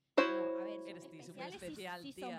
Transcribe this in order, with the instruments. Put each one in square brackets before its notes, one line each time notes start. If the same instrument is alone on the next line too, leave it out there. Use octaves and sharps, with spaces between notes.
[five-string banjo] E4 F#4 C5 C#5